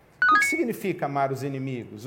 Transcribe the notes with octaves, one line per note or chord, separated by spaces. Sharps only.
F#6
D#6
G#6
C#7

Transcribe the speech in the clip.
o que significa amar os inimigos?